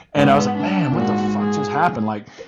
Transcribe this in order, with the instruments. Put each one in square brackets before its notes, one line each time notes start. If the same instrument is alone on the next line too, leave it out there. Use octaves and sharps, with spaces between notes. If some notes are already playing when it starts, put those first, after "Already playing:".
[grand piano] G#2 [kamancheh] B3
[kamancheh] D4
[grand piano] A#2
[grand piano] G#2 [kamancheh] F#4
[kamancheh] G#4